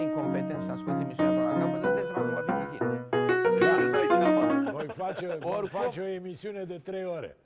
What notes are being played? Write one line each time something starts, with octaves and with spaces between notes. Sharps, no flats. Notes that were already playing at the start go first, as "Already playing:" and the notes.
Already playing: D#4
C#3 F#3
F#2
C#3 F3
F#2 D#4
C#3 F3
C#2 B4
B2 A#3
C#2
B2 A#3
B2 G#4
F#4
F#3 B3 A#4
F#4
B2 F#4
G#4
F#3 B3 F4
D#4
A#2 D#4
C#4